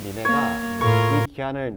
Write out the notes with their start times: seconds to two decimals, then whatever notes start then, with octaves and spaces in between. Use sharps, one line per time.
0.25 A#3 C#5
0.81 A2 F4 A#4 C#6